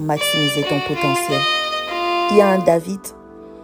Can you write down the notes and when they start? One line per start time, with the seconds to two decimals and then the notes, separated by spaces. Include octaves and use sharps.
0.18 D5
0.64 F#4
0.95 F4
1.30 D#5
1.88 F4